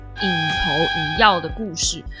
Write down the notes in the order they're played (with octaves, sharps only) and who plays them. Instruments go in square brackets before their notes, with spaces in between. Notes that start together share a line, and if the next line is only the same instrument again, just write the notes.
[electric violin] G5 G#5